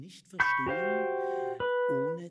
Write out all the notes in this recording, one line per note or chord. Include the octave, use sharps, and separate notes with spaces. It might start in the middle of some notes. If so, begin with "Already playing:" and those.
B5 C#6 G6
F#4 G4 C5 F5
B4